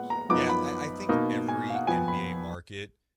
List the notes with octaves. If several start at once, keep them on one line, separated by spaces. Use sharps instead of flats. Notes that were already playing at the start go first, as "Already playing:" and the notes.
Already playing: A#2 G#3 B3 F#5
A#5
F#2 F3 B3 D#4 D6
B5
B2 A#3 D#4
G#5
F5
F#5
F2 F3 B3 G#5
B5